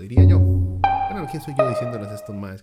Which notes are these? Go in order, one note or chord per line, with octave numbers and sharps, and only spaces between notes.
F#2
G5
D#5